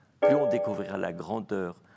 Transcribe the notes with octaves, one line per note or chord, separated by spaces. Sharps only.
D#4 G#4 B4 D5 G5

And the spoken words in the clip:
plus on découvrira la grandeur